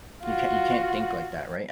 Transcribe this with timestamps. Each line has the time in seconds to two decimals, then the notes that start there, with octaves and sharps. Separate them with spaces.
0.22 F4 F#4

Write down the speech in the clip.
you can't you can't think like that, right?